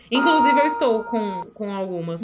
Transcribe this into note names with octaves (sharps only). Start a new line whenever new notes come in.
A#4 D#6